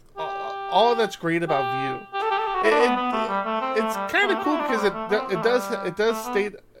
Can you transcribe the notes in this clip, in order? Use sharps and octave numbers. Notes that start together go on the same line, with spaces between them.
G4
G4
G4
A4
G4
A4
G4
F#4
E4
D4
B3
B3
A3
G3
A3
C4
A3
G3
B3
A3
G4
F#4
E4
D4
C4
G3
A3
B3
C4
A3
G3
A3
B3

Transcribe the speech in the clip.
all all that's great about Vue. It, it it's kind of cool because it it does it does state